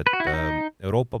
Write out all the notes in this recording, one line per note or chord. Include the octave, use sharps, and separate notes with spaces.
B4
F#4
E4
F#4
D#4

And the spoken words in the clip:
et äh, Euroopa